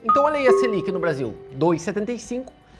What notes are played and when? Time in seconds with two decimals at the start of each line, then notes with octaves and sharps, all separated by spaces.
0.09 D#6
0.48 G4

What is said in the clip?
Então olha aí a Selic no Brasil, 2,75